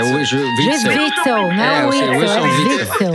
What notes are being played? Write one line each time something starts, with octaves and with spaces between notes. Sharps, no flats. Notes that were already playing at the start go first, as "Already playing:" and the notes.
Already playing: G#5
A#5
G#5
C5
A#4
C5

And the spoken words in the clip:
É o Juiz Witzel, não é, o Witzel. Witzel.